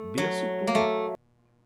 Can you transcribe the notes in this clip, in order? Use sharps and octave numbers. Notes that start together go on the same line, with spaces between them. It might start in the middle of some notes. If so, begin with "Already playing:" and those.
Already playing: A3
F#3
A#3
A3